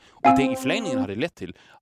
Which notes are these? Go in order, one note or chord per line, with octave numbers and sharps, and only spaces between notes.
C4 F5 G#5 E6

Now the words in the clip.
Och det i förlängningen hade lett till